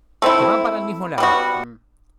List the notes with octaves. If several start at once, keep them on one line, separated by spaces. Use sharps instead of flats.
A3 C4 E4
G3 B3 F#4